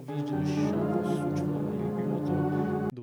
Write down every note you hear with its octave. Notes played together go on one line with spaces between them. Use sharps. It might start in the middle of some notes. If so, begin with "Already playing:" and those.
D3 G#4
F#2 G4
G#3 D4
D#4
E4
F3 F4
D3
F#2
G#3
F3
D3
F#2 F#4
G#3